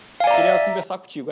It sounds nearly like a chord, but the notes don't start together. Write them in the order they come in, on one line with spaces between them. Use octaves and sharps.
F5 G#5 D5 A#5 E5